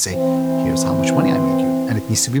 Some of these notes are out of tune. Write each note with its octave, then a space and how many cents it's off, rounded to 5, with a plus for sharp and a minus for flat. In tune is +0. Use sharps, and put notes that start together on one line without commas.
E3 -5 C4 +0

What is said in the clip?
say, here's how much money I made you. And it needs to be